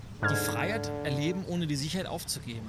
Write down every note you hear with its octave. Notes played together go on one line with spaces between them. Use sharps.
G#2 D3 F6 G#6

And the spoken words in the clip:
die Freiheit erleben, ohne die Sicherheit aufzugeben.